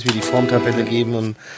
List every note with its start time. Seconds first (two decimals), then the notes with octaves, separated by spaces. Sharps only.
0.15 B3 E4 G4 G#4 B4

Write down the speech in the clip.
ich mir die Formtabelle geben und